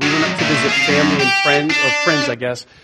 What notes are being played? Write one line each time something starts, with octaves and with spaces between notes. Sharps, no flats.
F#3 G#3
A#2 A3
G#4 F5
F#2
G4
D4